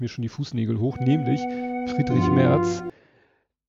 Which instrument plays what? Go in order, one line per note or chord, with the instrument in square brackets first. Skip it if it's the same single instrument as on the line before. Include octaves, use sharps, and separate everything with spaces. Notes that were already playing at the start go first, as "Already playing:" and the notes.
[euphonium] B3 [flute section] F#5
[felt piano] G2 F3 F#4 [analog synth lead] F4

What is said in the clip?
mir schon die Fußnägel hoch, nämlich Friedrich Merz,